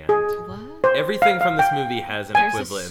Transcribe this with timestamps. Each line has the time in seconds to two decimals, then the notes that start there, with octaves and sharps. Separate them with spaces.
0.09 G#4
0.84 C5
1.22 F5
1.41 F5
1.59 G5
2.35 G#5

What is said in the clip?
end. What? Everything from this movie has an There's equivalent